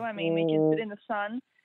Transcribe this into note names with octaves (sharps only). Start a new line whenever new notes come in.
E3
D#3